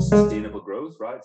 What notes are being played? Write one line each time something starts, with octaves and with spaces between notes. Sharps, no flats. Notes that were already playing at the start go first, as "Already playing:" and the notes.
Already playing: C2 C3 D#3 F#3
G#3